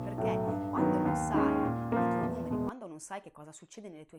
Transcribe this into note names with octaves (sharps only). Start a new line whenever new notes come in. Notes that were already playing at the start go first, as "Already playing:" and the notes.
Already playing: B1
A2 F#3 A3
G2
D#3 F#3 B3
D#2
D#3 G#3 C#4
A#2
F3 A#3
E2
B2 G#3